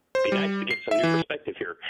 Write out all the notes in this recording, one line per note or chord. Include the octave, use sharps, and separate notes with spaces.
C5
G3
C7
E5
E3